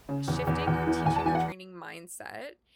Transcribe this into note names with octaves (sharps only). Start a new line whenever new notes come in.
C#3
E2
E2
E2
E3
E2 G#5
A5
E3 G#5
F#5